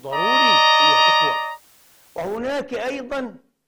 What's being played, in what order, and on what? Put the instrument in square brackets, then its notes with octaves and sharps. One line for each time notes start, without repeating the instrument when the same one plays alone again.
[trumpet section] D5 D#5 A#5